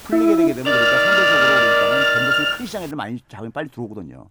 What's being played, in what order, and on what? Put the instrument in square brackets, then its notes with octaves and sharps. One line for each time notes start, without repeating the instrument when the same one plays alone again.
[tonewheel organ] E4
[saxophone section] D#3 D5 [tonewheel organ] F6